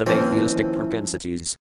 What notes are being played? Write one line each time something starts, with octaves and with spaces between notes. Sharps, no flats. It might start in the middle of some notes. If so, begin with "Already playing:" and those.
D#2 E3 F3 C4 C#4